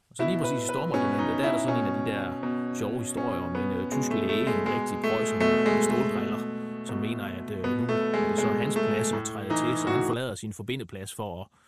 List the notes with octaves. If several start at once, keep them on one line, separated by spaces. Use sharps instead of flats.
B2 E4
B4
B4
B2 C#4
D#4
E4
B2 C#4
B2
B2 C#4
B3
B2 G#3
A3
A3
G#3
B2 G#3
A3
B2 A3
G#3
A3
B2
B2
B2 B3
A3
G#3
B2 G#3
A3
A2
E3 D#4
A2 F#4